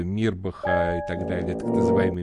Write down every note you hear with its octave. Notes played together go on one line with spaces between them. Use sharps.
D5 G#5 G#6
A1
A1 A#2 A#4